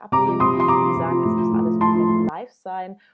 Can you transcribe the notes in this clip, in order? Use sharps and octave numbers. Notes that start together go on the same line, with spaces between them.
C3 A#5 D6
F3
C3 C6 D#6
F3
C6
C3 A#5 D6
F3
C3
F3
A2
F3
A2
F3
A2 A5 C6
F3
A2